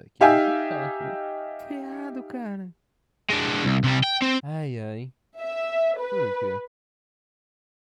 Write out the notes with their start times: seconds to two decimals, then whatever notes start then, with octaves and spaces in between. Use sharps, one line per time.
0.21 D#4 G4 E5 F5 G#5
3.30 G#3 D4
3.63 C2
3.84 C3 G3
4.04 G5
4.22 C4
5.41 E5
5.99 B4